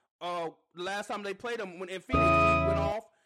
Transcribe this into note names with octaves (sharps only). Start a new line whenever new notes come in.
E2 C#3 E4 D#6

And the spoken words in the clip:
Uh, the last time they played him when in Phoenix, he went off